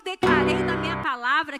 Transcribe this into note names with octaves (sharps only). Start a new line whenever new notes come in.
C2 G2 B3 F#4